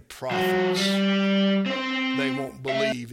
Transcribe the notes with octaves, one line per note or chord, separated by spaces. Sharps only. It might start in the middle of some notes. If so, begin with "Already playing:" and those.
F3 F#4
G3
C4 C5
A3 E5